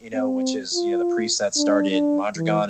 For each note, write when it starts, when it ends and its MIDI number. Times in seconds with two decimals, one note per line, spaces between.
0.14 0.61 60
0.74 1.28 65
1.57 1.90 62
1.91 2.19 62
2.36 2.58 52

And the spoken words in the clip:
you know, which is you know the priest that started Mondragon